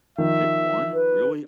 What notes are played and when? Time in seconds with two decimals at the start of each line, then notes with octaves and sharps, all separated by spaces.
0.18 D#3 F3 E5
0.94 B4